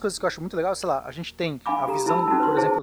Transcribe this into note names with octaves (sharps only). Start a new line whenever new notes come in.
D4 F5 G#5 B5 D6
G4 A4 A#5
E4 A4 A5 B5 E6
C#4 D#4 F#4 A4 A5
B4 C6
E4 G#4 C5 A5